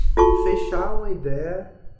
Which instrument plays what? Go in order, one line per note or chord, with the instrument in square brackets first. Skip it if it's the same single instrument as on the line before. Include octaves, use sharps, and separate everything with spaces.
[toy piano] F4 F#4 A4 A5 C#6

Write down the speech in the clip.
fechar uma ideia